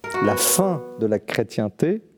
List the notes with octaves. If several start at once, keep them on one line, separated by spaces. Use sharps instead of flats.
A#4
F#4
B3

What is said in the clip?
La fin de la chrétienté,